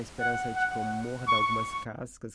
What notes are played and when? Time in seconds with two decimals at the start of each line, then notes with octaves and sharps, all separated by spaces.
0.20 F#5
0.56 F#5
1.28 C#6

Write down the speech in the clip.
esperança de que eu morda algumas cascas,